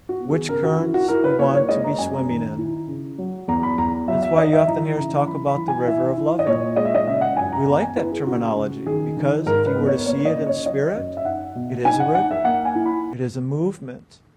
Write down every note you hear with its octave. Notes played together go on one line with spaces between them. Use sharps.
F#4
B3
G#4
C#3 A#4
F#4
E4
F#4
E4 A#4
B4
A#3 C#5
C#5
G#3 D#5
A#5
F#2 G#5
A#5
D#3 A#5
E4
C#3
F#3
E2 A#5
B5
E2 A#5
F#3 E5
E5
D#4 D#5
E5
E3 A#5
C#3 A#5
E3 B5
B5
E3
G#5
E4 E5
E4
D#5
A#2 C#5
G#3 D#5
E5
D#5
C#3 E5
F#5
F#2 G#5
A#5
B3 A#5
G#5
E4 B4
G#4
C#3 F#4
C#3
D#3 G#4
D#3
G#2 A#4
B4
B3
C#5
A#3 C#5
D#5
C#3
C#5
F#3 D#5
F#2
E5
D#4 F#5
B2
D#4 G#5
F#5
D#4 F#5
E5
A#3 F#5
G#5
E4
B5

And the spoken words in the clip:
which currents we want to be swimming in. That's why you often hear us talk about the river of loving. We like that terminology because if you were to see it in spirit, it is a river, it is a movement.